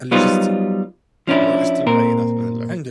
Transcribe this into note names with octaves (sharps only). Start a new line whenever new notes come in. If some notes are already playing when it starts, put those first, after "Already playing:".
F#3 G3 B3 D#4 F4 C5
F3 C#4 D4 E4
A#2 C4 A#4